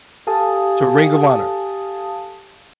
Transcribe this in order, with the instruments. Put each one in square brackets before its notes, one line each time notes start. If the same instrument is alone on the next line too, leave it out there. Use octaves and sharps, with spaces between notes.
[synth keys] G4 A4 F5 G#5 A5 D#6